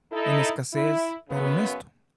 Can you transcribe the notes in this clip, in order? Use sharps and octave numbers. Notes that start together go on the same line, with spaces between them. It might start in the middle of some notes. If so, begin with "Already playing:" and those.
D#4 E4 A4
E4
F#2 C#3 B3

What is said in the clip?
en escasez, pero honesto.